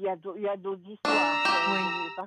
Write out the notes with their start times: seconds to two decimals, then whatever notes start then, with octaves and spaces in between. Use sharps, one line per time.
1.05 D4 A#5 E6
1.45 G4